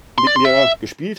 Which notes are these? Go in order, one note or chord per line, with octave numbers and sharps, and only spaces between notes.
C6
D5
C6
E5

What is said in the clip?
mit mir gespielt